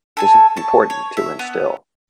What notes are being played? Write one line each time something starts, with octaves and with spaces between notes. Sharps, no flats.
A4 G#5 A5
A5 C#6
C#5
E5
B3